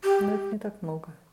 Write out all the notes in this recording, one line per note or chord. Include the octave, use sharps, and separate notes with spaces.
G4